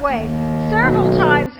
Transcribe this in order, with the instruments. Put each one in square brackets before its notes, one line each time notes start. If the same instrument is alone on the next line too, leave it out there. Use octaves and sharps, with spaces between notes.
[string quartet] D#2
[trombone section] B1